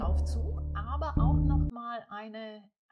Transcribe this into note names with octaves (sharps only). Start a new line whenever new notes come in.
D1 D2
F#1 D#2 D#3 D4